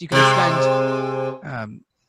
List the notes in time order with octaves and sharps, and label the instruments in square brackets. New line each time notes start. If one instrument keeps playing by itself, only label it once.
[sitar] C3 G#3